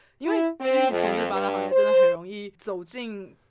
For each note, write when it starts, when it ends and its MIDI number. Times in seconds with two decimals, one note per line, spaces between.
0.25 0.47 64
0.60 0.87 60
0.90 1.25 41
1.30 1.65 43
1.72 2.11 72